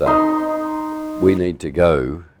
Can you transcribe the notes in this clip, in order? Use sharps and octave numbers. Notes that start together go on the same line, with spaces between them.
D#4 C6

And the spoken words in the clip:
uh, we need to go